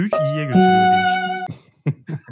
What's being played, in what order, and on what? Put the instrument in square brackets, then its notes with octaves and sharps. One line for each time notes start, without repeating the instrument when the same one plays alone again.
[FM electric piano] D#5
[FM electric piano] F#3 [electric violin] F#5